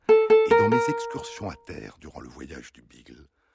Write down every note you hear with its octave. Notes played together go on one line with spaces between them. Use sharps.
A4
A4
A#4
A#4